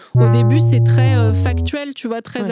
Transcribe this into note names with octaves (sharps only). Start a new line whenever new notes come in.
B2
A#2
G#2
F#2
E2